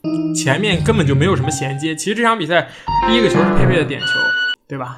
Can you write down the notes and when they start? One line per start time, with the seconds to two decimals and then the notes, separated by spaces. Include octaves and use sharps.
0.04 E3 D#4 E4
0.73 G#1 C#2 F#2 D3
1.05 F#2 A2 C#3
1.44 G5
2.88 G1 A#5
3.03 C4 F4
3.34 D3 E3 G3 G#4
3.58 G#1 C3
4.00 F#6